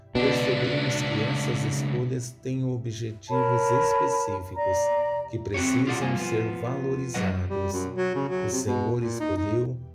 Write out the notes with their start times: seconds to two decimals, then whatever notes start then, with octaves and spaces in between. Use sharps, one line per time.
0.15 C#2 B2 D4
3.29 A#4 C#5 A5 B5
4.54 D5 A#5
5.54 C4 F#4 G4 C#5
5.87 F4 G4 G#4 D5 D#5 F#5
6.02 G2 A#3 F4 G#5
6.16 F3 B3
7.14 F#2 F#3 B4 D#5 F#5
7.49 G3
7.73 F#2
7.96 F#3
8.15 C#3
8.29 F#3
8.52 C3
8.65 B2
9.00 A#2
9.20 D#4
9.37 D#4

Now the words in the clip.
percebemos que essas escolhas têm objetivos específicos que precisam ser valorizados. O Senhor escolheu